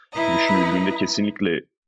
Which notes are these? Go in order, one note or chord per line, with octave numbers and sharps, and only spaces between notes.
E4 B4 D#5 A#5